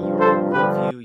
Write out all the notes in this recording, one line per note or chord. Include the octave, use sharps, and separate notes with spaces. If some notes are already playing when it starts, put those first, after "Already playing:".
Already playing: G2 F3
A4 C5
G2 D3 F3 G4 B4